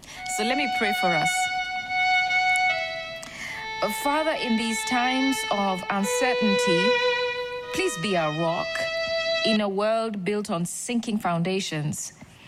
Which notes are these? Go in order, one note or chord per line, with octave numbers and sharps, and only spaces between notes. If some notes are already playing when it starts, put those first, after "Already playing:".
F#5
F#5
F#5
E5
A4
A4
B4
D#5
E5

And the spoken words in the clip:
So let me pray for us. Uh, Father, in these times of uncertainty, please be our rock in a world built on sinking foundations.